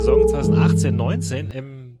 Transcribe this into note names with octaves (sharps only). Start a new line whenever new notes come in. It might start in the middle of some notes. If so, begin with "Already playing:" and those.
Already playing: B1 F#3 A3 G#4 A4
G2 E3 G#3